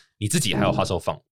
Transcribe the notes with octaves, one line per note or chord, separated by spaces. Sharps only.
C2 C3 D#3 G#3